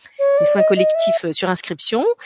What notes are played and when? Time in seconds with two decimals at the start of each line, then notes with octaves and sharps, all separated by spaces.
0.19 C#5
0.38 D5
0.57 D#5
0.76 D#5
0.95 E5